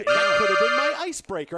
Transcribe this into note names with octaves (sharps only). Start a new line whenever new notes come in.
D5 D#6 F6 G6 C7